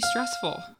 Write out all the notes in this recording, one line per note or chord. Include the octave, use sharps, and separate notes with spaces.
F5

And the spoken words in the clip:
stressful